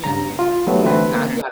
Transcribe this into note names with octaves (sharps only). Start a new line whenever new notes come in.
G2 C#3 A#5
F4
D#3 F#3 G3 A3 B3
D3 E3 A3 C4 B4
A#3